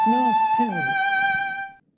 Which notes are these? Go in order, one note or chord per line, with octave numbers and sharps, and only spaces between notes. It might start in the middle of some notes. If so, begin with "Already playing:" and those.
Already playing: A5
G5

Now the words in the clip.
No, 10 to do.